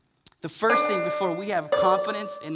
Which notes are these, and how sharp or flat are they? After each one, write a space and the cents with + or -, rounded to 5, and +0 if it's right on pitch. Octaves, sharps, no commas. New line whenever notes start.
D4 +30
D5 -10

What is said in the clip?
the first thing before we have confidence in